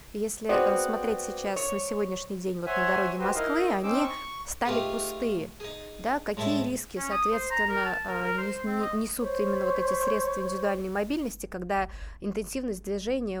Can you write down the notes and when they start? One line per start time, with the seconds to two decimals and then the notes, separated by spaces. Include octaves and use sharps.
0.49 B3 C4 F#4 G#4 C5 D5
1.56 C#5
2.66 C5 C#5 E5 F#5 G#5
3.19 F#4 G4 B4 C5
3.35 D#4 E4 A#4 D#5 F5
3.83 C4 C#4 D#4 C5 D6 E6
4.02 C#6
4.65 A3 D#4 F4 G4 G#4 B4
5.60 D#4 G#4
6.37 A2 G#3 A4 E5 A5
6.98 C#4
7.12 D#6
7.33 C5
7.51 A#5
7.69 A#4
7.86 A5
8.08 A#4
8.22 A#4
8.38 C5
8.66 C4
8.81 D#5
9.20 C5 C#5 B5 C#6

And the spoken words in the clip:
Если э, смотреть сейчас на сегодняшний день вот на дороге Москвы, они стали пустые. Да, какие риски, соответственно, э, несут именно вот эти средства индивидуальной мобильности, когда интенсивность движения